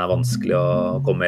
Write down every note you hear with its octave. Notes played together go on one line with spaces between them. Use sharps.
B2
G#3 B3
C#3
G#3 B3
C#3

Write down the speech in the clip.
er vanskelig å komme